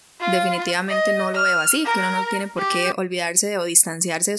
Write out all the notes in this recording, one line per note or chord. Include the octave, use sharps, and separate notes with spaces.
F4
D#5
F6
A#4
G4